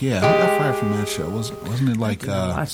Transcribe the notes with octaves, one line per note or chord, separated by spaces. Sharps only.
G#3 G4